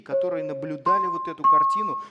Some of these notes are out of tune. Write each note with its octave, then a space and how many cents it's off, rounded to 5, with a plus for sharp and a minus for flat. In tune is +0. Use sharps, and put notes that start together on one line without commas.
C#5 -35
C6 +15
C#6 -35